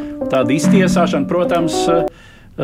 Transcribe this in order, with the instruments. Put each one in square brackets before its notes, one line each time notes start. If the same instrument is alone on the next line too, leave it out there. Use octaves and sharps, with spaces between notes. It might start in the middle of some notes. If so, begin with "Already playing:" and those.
Already playing: [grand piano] D4
C4
D4
[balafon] D3 F#3 A#3
[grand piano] C4
D#4
F#4
D5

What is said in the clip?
tāda iztiesāšana, protams, uh, Eh,